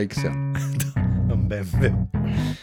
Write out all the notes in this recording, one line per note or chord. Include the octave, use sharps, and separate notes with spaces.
C#3
A#1 F#2 B2
A#1 F#2 A#2
D#1 G#3
G#1 D#3 B3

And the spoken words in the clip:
XN. în BMW.